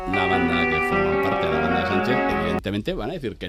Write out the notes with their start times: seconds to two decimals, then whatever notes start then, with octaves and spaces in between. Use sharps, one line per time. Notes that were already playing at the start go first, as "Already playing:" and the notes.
Already playing: F#3
0.14 G4
0.33 B3
0.53 G4
0.72 G4
0.92 F3 G3
1.12 C#4
1.32 F#3 G3
1.52 A#3
1.71 F#4
1.90 G#3
2.10 F#3 C#4
2.30 G#3